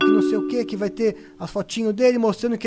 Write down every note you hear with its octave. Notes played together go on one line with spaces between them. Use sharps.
D4 F#4